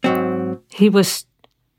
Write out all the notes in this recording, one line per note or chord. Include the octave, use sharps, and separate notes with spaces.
G#2 F#3 C4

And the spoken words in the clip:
He was